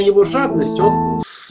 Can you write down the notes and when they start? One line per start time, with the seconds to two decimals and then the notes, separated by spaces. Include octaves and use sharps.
0.22 E3
0.49 A3
0.78 E2 A5
1.07 A3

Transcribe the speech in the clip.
его жадность, он с